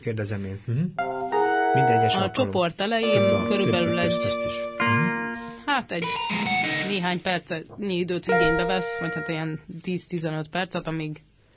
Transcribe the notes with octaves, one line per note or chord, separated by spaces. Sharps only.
C3 F5
E4 G#4 A#4 F#5 A#5
A#2 D5
A#3 F4
A#4 B5
A#5
F3 G#3
A2 F#5
D3 D#4
A#4 F5